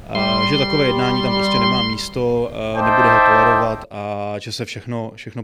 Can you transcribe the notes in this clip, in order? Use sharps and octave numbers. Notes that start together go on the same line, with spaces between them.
G3 C6
D#4 C5 E5 G5 A5 D6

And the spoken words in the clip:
že takové jednání tam prostě nemá místo, nebude ho tolerovat a že se všechno, všechno